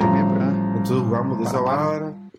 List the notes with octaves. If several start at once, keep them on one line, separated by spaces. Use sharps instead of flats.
A1 F3 G3 A#5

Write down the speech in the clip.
también, ¿verdad? Entonces jugamos de Para esa vara,